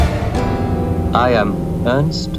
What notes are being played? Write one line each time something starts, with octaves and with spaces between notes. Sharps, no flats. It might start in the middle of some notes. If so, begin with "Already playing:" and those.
F2 E3 F#3 A#3 B3 G4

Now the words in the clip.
I am Ernst